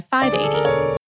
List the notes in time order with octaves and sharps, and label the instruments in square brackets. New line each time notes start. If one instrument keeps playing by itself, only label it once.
[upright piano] D2 D5
G#4
D3 A4
A#4
E1 C#5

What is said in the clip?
580.